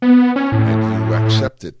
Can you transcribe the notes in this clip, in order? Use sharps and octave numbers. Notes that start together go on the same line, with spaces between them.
B3
C#4
A2
A2